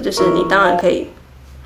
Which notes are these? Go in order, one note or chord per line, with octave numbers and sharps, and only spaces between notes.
E3 E4 A#4 C#6
F5 A5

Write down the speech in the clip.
就是你当然可以